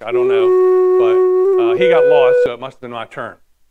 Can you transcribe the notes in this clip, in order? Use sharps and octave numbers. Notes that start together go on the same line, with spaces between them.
F#4
G4
F#4
G4
F#4
F4
F#4
B4